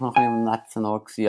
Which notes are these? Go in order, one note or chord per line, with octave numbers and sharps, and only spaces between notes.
G#5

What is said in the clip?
noch ein bisschen am letzten Ort gewesen.